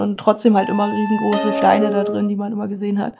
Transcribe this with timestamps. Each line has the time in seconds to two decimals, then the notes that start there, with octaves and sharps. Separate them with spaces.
0.56 A5
1.33 C#4 D#5
1.77 G#4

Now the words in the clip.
und trotzdem halt immer riesengroße Steine da drin, die man immer gesehen hat.